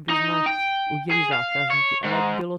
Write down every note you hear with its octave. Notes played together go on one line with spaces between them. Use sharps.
D#4
G5
G#4
F5
C#5
G#2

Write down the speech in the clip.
by jsme udělili zákazníky, ale bylo